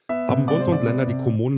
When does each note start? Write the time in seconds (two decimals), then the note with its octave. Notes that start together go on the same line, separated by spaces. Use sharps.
0.09 B3 E5
0.28 C3
0.48 G#3 D5
0.60 C5
0.67 C3
0.72 D5
0.86 B3
1.07 C3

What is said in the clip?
Haben Bund und Länder die Kommunen